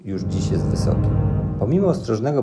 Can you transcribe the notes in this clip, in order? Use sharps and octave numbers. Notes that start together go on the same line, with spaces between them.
F#1 B1 G#2 D#3